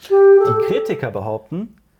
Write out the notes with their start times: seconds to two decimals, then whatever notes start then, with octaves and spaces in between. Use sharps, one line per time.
0.10 G4
0.39 A4